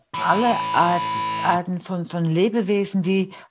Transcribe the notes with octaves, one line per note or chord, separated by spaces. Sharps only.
A2 E3